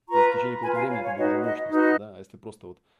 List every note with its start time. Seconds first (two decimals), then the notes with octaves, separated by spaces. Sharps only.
0.09 F4 B4 A#5 C#6
0.62 F4 B4 G#5 B5
0.76 F5 G#5
0.89 C#5 F5
1.03 C#5
1.17 D#4 F#4 B4 D#5
1.43 D#5
1.71 D#4 F#4 B4 D#5